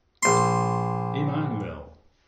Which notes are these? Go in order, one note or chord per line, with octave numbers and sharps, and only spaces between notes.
A#1 C6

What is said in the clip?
Immanuel.